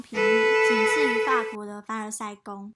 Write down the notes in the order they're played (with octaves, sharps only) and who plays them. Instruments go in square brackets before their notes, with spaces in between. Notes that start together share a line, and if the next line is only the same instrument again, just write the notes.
[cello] A4 B4